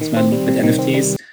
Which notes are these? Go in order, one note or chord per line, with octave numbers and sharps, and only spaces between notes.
D#3
C4
G3
C3
D#3
C4
G3